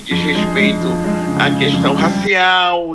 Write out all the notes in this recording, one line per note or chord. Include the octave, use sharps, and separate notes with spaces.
F2
G#3
G#3
F3
G#3
C#3
C#3
F2
G3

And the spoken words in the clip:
diz respeito à questão racial,